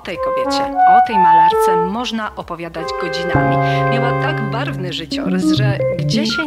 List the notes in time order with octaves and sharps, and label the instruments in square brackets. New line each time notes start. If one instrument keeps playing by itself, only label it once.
[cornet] C5
C#4
F#5
A5
A4
[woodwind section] G4 G#4 C5
[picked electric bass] C#3
[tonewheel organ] C#4
F#3
D#4
C3
C5
D3
A3
F6